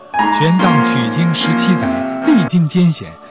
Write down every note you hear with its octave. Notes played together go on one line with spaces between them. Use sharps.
G#5
G#2 A#5
F3 A#3 C#4 C6
G#2
F3 A#3 C#4
C3
F3 A#3 C#4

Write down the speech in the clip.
玄奘取经十七载，历经艰险，